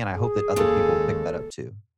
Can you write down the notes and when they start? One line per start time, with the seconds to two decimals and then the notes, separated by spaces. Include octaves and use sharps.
0.16 G#4
0.56 D#2 C#3 G#3 A4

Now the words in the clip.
And I hope that other people pick that up too.